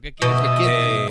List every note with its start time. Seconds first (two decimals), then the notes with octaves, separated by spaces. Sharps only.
0.22 B2 D#5 E5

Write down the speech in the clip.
¿Qué quieres ¿Qué- saber? ¿Quién te Eh?